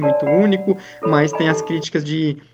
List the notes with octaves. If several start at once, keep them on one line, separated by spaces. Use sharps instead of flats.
D4 A#4 C#5 D5 A5 C6
D5 F#5 B5
E4 A4 C#5 B5
D#5 G#5 A#5 B5
D#4 G4 A4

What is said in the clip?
muito único, mas tem as críticas de